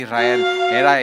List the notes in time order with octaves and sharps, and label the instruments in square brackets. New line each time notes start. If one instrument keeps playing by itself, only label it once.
[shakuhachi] F#4 [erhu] F5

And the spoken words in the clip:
Israel, era